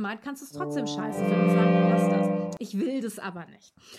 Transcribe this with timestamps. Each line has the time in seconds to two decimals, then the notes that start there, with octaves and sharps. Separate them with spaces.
0.53 D3
1.13 G2 F3 G4